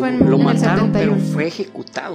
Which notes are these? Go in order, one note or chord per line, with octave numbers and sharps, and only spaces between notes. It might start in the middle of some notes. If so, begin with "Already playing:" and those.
D#3 E3 G3 C4